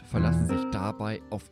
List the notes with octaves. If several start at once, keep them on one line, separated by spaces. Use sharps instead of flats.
E2 A#2 D3 E3
C4 A#4